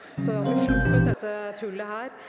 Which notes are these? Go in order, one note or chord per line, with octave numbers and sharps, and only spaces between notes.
C#3 F#3 C#4
B3 C4 A#4 C5 C#5 F5
G1 B2 G#3 G6
A#2 E3 B3 D4 G4